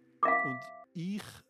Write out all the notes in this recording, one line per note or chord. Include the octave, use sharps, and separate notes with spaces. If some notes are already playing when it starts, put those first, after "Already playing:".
E5 F5 D6